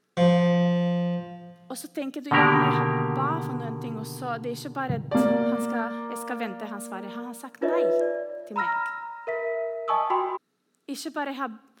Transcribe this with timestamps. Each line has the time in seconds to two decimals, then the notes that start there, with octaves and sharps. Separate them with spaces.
0.17 F3
2.31 B2 D3 D#3 A#3 G4 A#4
5.11 A#3 D5
7.61 D#4 F4 B4 C#5 D#5 E5
8.01 D5
8.56 A#5 B5 E6 F6 A#6
9.27 A#4 E5 B6
9.88 D#5 G#5 A5 C#6 D#6 E6
10.10 F#4 G5 G#5 B5 C6